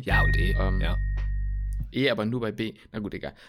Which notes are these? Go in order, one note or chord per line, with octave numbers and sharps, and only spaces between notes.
G1 A#6